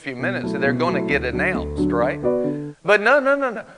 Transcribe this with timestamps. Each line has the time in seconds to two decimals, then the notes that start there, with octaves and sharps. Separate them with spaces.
0.19 B2
0.42 F#3 A3 E4
0.64 B2
0.87 F#3 A3 E4
1.09 D2
1.33 D3 F#3 D4
1.54 D2
1.77 D3 F#3 D4
2.00 D3
2.22 B3 F#4 B4 D5
2.44 D3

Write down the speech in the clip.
few minutes, and they're going to get announced, right? But no, no, no, no.